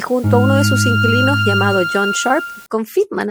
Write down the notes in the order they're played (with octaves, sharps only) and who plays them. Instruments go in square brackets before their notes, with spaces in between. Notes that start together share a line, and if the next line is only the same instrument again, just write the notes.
[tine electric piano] G#2 [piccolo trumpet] F6